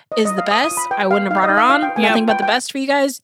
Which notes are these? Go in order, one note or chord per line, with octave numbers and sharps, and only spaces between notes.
C5 D#5
D#5
F4
F5
C5 D#6
D#6
F4
B5
B4 G5
B4 F5
D#4 F5
D#5
D#4
F5
F4 F5
G5
B4
G#5
F4 G5
B4 G5
G5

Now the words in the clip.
is the best. I wouldn't have brought her on. Yep. Nothing but the best for you guys.